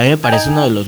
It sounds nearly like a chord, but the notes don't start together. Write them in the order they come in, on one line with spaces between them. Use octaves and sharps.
G#5 G5 D#4